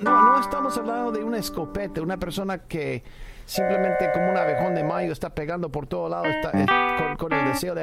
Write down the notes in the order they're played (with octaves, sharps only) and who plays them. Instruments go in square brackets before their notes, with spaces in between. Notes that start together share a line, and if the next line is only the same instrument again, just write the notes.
[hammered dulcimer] G3 D4
[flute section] C5 D5 D#5 F#5
[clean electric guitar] D#4
G2
B3 G4
C#4 D4